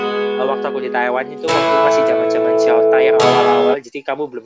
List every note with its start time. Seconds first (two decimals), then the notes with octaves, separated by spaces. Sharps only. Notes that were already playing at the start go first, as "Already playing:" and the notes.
Already playing: G#3 B3 F#4
1.48 A2 E3 A3 E4
3.20 E3 G#3 B3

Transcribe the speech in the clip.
eh, waktu aku di Taiwan itu waktu masih zaman-zaman Xiaota yang awal-awal jadi kamu belum